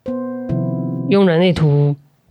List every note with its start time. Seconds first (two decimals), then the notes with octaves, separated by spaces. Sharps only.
0.06 B3 C5
0.49 C3 D#3 F3 E4